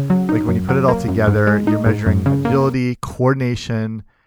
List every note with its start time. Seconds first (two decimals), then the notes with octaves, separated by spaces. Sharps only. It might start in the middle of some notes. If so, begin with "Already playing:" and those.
Already playing: C#3
0.10 F#3
0.29 D#4
0.49 F#2
0.69 F#3
0.88 A#3
1.08 F#2
1.27 G#2
1.47 G#3
1.67 D#4
1.86 G#2
2.06 F#2
2.26 C#3
2.45 A#3